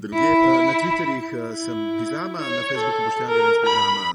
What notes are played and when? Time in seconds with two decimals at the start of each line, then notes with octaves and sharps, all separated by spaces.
0.14 E4
1.52 E4
2.41 C#5
2.77 A4
3.27 A#4
3.66 B5